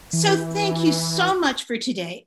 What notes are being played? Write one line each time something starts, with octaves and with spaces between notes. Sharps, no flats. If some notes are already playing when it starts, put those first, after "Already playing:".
E3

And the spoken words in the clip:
So, thank you so much for today.